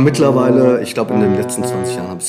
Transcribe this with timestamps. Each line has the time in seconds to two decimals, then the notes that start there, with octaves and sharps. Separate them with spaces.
0.11 A#2
1.09 B2
1.58 B2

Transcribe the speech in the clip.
mittlerweile, ich glaube, in den letzten 20 Jahren habe ich